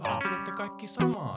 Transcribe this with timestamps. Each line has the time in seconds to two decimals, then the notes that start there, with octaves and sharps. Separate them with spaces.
0.05 G2 A#2 C#5
0.21 G3 C#4
1.00 E3 B3 F#4